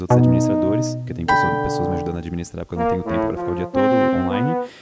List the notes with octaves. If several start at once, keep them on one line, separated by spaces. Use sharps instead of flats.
B2 D#4
D3 G5 B5
A#3
A2
F3
C4
B3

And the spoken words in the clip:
outros administradores, porque tem pessoas, pessoas me ajudando a administrar porque eu não tenho tempo para ficar o dia todo online,